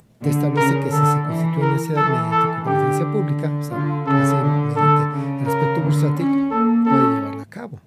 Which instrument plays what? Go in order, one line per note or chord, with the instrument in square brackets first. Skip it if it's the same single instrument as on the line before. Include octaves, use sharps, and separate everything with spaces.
[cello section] D3
[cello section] C#3 [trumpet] A#4
[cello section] D3 [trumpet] A4
[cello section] E3
[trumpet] A#4
[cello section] E3 [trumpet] A4
[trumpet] A4
[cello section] D3 [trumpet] G4
[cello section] D3 [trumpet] F4
[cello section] C#3 [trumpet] A4
[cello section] D3
[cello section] D3 [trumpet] A4
[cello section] C#3
[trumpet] A#4
[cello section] D3
C#4
[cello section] A#3 [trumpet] A4
[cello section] C#4 [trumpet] A4